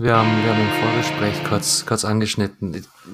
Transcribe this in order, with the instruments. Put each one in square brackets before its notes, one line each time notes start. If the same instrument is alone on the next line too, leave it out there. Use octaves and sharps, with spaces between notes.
[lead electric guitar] D3 F3 [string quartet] D#4 F4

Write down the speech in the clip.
Wir haben, wir haben im Vorgespräch kurz, kurz angeschnitten.